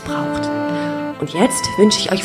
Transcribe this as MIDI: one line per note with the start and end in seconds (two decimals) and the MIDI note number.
0.08 1.11 62
1.34 1.96 83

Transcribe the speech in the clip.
braucht. Und jetzt wünsche ich euch